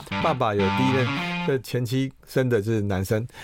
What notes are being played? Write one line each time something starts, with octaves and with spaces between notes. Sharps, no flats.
G2
F2
G2
G#2
A#2
C#3
F3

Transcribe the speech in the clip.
爸爸有第一任，这前妻生的是男生，